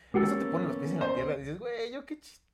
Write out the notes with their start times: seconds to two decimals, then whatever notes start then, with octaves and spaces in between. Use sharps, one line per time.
0.14 G#3 A#3 B3 C#4 F#4 G4 A4
1.01 C5